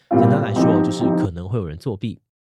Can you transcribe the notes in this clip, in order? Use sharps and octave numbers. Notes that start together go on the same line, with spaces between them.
A#2 G3 C4 F4
F3 C4 D#4 G4
F3 C4 D#4 G4